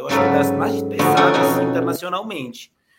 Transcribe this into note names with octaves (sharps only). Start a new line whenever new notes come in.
G#2 C#3 F#3 A4 B4
D3 F3 B3 D#4 F#4
C#4 D#4 A4 F#5 G5
F2 B2 C#4 D#4